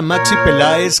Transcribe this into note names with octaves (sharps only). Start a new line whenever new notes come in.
A#2 A#4 C#5
A#2
A#2
A#2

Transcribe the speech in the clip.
Maxi Peláez